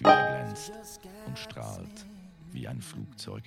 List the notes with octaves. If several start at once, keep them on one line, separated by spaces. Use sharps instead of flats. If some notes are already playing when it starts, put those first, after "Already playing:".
G#4 D#5 G5